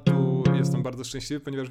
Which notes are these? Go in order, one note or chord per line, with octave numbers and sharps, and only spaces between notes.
C#3 F3
C#3 F3